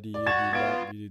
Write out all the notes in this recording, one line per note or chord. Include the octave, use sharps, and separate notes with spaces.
D5
F#4 G#6 A6 E7
B3 F4 G#6 D7